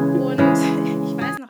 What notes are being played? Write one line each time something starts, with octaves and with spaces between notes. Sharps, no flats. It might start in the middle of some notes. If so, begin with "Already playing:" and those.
Already playing: C#3 E3 G#3 G#4
C#3 E3 G#3
G#4